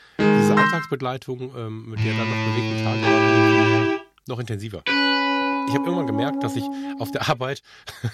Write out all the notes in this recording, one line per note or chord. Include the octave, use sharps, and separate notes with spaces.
D#3 G#3
C6 E6 G6 A#6
A2
E4 G4
C#4 B4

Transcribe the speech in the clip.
diese Alltagsbegleitung ähm, mit der dann doch bewegten Tage war irgendwie noch intensiver ich habe irgendwann gemerkt, dass ich auf der Arbeit